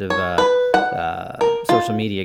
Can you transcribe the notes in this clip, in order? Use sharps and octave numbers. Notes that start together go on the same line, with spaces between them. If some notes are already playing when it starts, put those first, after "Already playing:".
C#5
B4
F#5
A#4
F4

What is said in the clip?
of a uh, social media